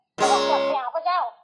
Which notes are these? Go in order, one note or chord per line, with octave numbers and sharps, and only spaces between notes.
A#2 G#3 C#4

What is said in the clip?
ผู้ก็กลับไปหาพระเจ้า